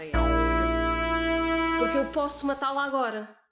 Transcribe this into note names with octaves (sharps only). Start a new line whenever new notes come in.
A#1 E4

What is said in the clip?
a Abby. Yeah. Porque eu posso matá-la agora.